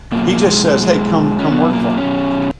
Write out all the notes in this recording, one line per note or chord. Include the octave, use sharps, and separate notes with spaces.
B2 F#3 A#3
A#3
G#3
G#3
G#3
C#4
B2 F#3 B3
A#3
C#4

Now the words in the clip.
He just says, hey, come, come work for me.